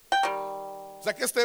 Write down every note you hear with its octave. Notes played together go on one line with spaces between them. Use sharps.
G5
D#3 G3